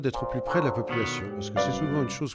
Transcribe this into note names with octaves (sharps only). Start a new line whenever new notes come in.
A#2 C5
A#2 D3 F#3
B2 D#3 B3
G#2 G4
C2 F#2 B4 D5 F5